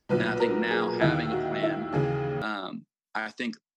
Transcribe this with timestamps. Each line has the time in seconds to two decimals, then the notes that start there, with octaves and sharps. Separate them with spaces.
0.09 B1 A#2 B4
0.40 A#4
0.71 G#4
1.01 D#2 D#3 E4
1.32 F#4
1.63 E4
1.93 D#2 C#3 E3 G#4